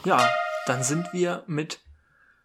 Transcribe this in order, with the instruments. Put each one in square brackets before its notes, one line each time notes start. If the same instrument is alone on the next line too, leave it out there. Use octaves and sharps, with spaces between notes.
[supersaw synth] D#5 F5